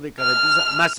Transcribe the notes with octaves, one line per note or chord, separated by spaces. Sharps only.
F6